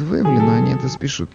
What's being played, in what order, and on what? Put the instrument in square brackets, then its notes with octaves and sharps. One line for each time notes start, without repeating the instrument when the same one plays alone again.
[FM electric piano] C3 D#3 F#3 [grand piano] G#4
[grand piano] A4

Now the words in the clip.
выявлено, они это спишут